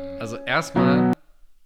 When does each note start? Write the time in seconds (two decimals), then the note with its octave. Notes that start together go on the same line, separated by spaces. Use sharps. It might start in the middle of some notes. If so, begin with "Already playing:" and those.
Already playing: C#4
0.76 B2 F#3 B3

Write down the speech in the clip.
Also erstmal